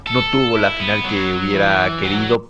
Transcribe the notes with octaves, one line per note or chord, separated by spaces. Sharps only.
A4
E4
B3
F#3
E3
F#3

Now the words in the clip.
no tuvo la final que hubiera querido,